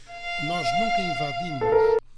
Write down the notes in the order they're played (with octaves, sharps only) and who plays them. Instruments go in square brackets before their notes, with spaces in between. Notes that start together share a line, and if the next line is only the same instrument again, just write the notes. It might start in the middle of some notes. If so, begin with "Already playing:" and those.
[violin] F5
[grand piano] A4
A#4